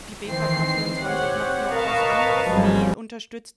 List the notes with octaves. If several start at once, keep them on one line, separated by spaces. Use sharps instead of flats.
D#3 E3 C4 C7
C4 G4 C#5 F#5
A#4 B4 D#5 F5 A5 C#6
G#1 F2 C#3 F#3 G3